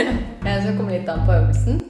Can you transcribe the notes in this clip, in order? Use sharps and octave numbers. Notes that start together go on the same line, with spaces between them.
A#3
A#2 G3
G#1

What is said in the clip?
Eh, Så det kommer litt an på øvelsen.